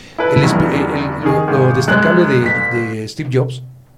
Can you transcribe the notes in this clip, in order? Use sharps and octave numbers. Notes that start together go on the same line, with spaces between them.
E4 A4 B4
F1 E2 G2 E3
D#3 D#4 G#4
G#1 G#4
F#2 G#3 F#6
G1 B6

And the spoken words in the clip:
El, lo, destacable de, de, Steve Jobs